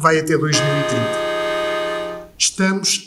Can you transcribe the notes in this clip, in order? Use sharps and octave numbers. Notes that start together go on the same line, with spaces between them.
F3 D#4 G4 G#4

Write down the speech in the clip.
vai até 2030. estamos